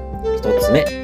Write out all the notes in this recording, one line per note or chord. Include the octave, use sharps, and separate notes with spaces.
A4
B4
D5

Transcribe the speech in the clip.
1つ目、